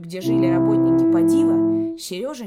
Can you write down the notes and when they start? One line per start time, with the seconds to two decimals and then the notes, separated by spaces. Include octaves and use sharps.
0.23 C3 E3 E4
1.05 A2 F3